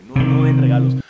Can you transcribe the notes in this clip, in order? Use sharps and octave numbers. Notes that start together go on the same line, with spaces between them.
C3 D#3